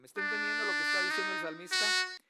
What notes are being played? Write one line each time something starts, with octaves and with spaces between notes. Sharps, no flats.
D4
D#4
F#4